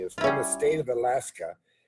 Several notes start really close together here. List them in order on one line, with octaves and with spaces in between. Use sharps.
F4 E4 C#4 G3